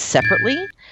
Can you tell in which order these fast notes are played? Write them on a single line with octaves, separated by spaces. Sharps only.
A6 D7 G#6